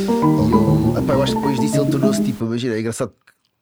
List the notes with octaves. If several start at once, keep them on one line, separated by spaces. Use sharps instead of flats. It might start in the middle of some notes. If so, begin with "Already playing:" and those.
Already playing: G3
A#3
D#3 B5
D#2
G#3 B5
D#2
A#2
C2
C2 A#5
A3
A5
A3 A#5
A3 A5
C#3 D#5
E3
G#3 E5
G#3